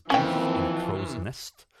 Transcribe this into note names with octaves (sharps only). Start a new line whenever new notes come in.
F2 D#3 E3 A#3 C4 C#4 G5